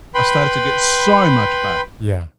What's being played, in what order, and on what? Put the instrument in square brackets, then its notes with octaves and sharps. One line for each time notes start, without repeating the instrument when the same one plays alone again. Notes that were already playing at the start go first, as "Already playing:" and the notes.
[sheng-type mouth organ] B4 G5 B5 C6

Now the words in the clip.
I started to get so much back Yeah.